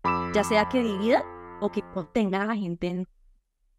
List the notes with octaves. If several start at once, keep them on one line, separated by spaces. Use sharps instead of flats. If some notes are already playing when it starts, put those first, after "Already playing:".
F2 B5 D6 E6 E7